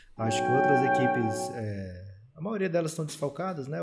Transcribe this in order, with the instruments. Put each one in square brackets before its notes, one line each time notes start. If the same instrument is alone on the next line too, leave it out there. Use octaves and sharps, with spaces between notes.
[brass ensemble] B1 F#3 C#4 G5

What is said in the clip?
Acho que outras equipes, é, a maioria delas estão desfalcadas, né?